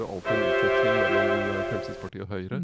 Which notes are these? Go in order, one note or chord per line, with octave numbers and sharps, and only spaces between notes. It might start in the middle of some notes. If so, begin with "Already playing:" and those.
F4 G4 C5 C#5 E5